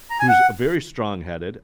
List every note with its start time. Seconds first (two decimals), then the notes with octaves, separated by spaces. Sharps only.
0.10 A#5
0.19 G#5
0.29 F#5